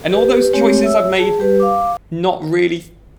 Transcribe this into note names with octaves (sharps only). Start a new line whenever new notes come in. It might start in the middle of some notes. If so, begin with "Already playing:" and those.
G4 B4
G#3 A3 C4 G4 C#5
C#5 E5 E6
G#4 A5
G3 G4 B4
F5 D6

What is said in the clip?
And all those choices I've made, not really